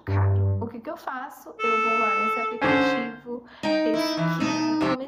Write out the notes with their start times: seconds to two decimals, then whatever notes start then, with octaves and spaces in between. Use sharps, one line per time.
0.08 G2
1.59 A4
2.62 D3 C#4 C5
3.63 D#4 G5
3.94 E4
4.17 E3
4.40 B2 A3 D#4
4.81 F2 C3 G4